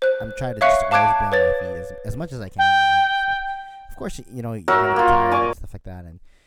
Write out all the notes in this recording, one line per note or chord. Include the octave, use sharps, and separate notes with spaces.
C5 F#6
C#5 E5 F5 C#6 F#6 C#7
F5 A5 D6 F#6 G#6 D7
B4 C#5 A6
G5
F#4 A#4 C#5 E5
A#3 F4
D5 G#5 C#6 D6